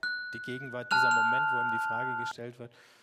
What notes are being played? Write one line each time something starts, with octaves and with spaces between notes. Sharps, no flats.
F#6
A5 F6 F#6 F7
F7